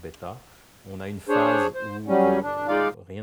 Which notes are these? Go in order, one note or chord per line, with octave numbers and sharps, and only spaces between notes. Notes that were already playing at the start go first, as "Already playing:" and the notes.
D4 G#4 C5 C#5
C5
F#3 G3 C#4
D4
G#3 D#4 F4 D5 F5